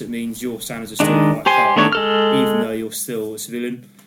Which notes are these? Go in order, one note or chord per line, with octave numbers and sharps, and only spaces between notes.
D#3 G#3 D4
G4 C5 G#5 C6
D#3 A3 B3 D4 C#5
G#3 A4 F6